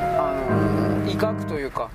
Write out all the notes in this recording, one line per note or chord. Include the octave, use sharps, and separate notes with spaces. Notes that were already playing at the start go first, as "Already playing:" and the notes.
Already playing: F2 D3 F#3 F5
E5
G#2 D#3 G3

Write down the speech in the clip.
あの威嚇というか